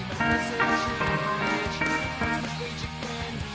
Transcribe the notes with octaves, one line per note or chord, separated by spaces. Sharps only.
A#3 D#4 A#4
A#3 D#4 G4 A#4
D#3 G3 D#4 C5
G3 A#3 D#4 A#4
C4 D#4 A#4
A#3 D#4 A#4